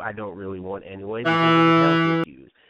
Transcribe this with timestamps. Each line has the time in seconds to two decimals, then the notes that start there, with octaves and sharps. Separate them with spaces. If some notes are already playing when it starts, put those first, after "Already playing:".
1.26 E3